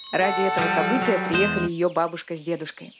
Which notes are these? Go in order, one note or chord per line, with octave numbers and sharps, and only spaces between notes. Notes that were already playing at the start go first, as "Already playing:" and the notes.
A4 F#5
F3 G3
F#3 G3
E2 G#3 C5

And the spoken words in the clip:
Ради этого события приехали ее бабушка с дедушкой.